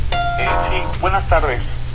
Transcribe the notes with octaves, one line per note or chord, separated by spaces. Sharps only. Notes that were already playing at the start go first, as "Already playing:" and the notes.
F5
F2 D#3 F#3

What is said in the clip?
sí, buenas tardes.